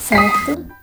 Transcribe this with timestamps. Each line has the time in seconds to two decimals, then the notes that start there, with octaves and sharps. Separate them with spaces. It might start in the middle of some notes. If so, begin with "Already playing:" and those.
0.12 C7
0.15 B6
0.18 D#6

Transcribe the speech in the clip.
Certo.